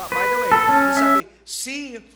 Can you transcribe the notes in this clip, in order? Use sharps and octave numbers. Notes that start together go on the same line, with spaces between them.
B4
A4
C#4
E5